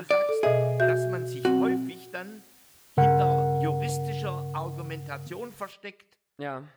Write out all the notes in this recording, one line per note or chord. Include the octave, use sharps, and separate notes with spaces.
D5
A4
B2 G#4 D#5 E5
F#4 E5 G6
B1 C4 F#4
G2 C#3 A#4 F#5